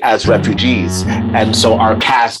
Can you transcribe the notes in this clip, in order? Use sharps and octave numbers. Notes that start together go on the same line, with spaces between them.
G2 D3 F#3
F#2
F#2 A2 G#3 A#3